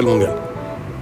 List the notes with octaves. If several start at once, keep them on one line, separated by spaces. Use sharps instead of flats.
B4
G#4
E5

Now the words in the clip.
del mundial.